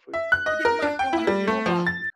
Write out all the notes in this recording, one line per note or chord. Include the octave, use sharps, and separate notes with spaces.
E5
F#6
D#5
A#4
D4
G5
E4
G3
A3
F3
A6